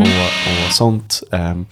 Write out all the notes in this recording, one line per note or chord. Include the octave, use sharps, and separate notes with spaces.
F#2 D#4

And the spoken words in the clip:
och, och sånt.